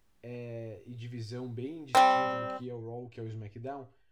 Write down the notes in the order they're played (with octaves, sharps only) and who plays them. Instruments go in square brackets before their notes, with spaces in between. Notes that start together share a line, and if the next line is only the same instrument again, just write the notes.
[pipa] G3 C4